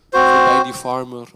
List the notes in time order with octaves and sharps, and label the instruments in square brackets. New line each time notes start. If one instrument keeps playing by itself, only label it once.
[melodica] C4 F#4 C5